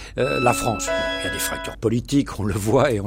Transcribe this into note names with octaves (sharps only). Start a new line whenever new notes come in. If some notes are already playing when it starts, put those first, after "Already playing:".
C#4 E6
B4 E5 G#6